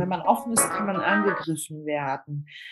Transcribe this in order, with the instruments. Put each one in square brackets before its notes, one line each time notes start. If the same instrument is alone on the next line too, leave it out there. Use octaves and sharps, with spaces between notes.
[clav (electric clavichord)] C#4
F2 A2 C#3 E3 G3 C#4
E3 F#3
D5 E5
D#4 E5 G5
D4 B4 C#5 D#5